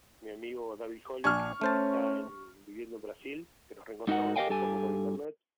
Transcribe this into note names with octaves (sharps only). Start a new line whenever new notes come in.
A#1 D4 G#5 C#6 F6
A3 C#4 C5 A5
G#2 D#4 F#4 A#4 F#5
G4 A#4 D#5 F5 G5 G#5
G2 G4 A4 G#5